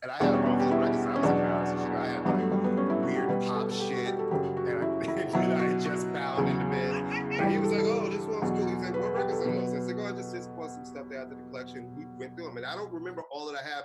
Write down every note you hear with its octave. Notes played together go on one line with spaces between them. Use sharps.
E2 B2 G3 D4
C#4
B3
G4
E4
C#4
E2 B2 F#3 D4
G2 F#3 B3
A3
G3
B3
C#4
E4
F#4
G4
B2 G3 B4
A4
A4
G4
F#4
G4
A4
F#2 C#3 F#3 G4
F#4
E4
E4
B2 F#3 E4
F#4
F#4
E2 C#3 F#3
G2 E3 G3 G4
A4
A4
E2 B2 F#3
B4
G4
A4
B2 F#3 B4